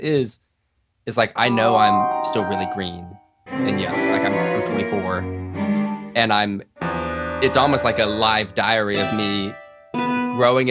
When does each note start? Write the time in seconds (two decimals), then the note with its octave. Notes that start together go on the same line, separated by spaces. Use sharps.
1.44 G3
1.58 F#4
1.69 C6
1.87 D#4
1.99 G5
2.11 A#5
2.27 A#5
2.39 G5
2.52 F#5
3.49 B2 D3 C4
3.89 C#4 D4 E4 G4 B4
4.30 F3 D#4 F4 F#4 B4 C#5
4.64 E3 A#3 A#4
5.10 F#2
5.53 D#3 G3 G#3 D4
6.81 E2 F3 D4
8.94 D5 E5 G5
9.94 B3 B4